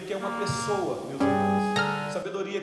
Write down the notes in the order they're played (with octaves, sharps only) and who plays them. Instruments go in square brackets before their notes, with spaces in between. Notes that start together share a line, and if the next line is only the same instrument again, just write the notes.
[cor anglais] A#3
[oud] G2 [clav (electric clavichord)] G3 [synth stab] C#4 [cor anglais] G#4
[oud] D3 [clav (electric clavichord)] A4 [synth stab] A#5 F6